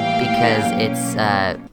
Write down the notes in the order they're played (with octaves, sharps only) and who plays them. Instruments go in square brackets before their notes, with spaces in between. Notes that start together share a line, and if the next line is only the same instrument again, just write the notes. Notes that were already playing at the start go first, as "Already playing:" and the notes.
Already playing: [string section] A2 E3 G3 A#3 F5 G5
B2 F#3 A#3 C#4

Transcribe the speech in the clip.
because Yeah. it's uh,